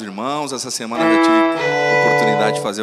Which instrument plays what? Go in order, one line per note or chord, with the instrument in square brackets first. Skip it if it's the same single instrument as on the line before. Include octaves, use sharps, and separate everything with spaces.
[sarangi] E3 [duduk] E4
[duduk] D3 [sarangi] B4